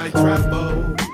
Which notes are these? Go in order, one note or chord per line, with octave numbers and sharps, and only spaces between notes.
G2 D3 D#3 D#4 F6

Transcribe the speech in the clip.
As. I travel